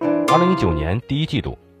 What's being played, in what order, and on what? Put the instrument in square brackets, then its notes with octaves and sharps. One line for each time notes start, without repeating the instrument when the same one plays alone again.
[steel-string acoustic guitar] E3 D4 C5 [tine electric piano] E4
[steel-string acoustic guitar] C3 F3 C4 [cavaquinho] F4 F5 D6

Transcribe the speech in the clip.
二零一九年第一季度，